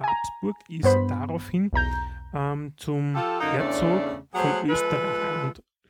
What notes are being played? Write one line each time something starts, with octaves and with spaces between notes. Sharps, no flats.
G#5 A#5
G2 B3 C5 B5
B1 E2 A#5 G6
F3 F4 G4 A4
F#2 D3 A#3 D#4
E2 C#3 A3 C#4 D4 D5
F#3 A3 B3 G#4 C5 F#5
F3 G#3 A4 B4